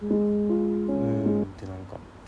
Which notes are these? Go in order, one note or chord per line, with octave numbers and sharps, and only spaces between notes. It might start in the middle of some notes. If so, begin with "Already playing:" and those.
Already playing: G#3
G#3
F4
C#4
G#3